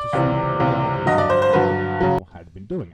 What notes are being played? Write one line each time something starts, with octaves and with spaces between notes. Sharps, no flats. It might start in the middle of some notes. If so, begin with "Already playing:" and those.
Already playing: D5
C#2 C3 E3
C#2 C3 E3
G2 D3 F#3 D#5
D5
C5
C5
G2 D3 F#3 B4
C#3 F#3